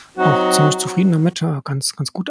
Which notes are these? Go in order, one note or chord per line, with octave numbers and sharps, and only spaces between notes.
F#3 C4 D#4 F#4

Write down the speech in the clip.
Auch ziemlich zufrieden damit, ganz, ganz gut.